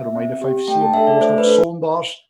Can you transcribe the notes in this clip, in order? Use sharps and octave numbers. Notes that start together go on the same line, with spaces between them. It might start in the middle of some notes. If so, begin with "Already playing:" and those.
Already playing: E5
C4
G4
A3 G5
A5
D4 A4 E5
D5
A3 C5
B4
D4 A4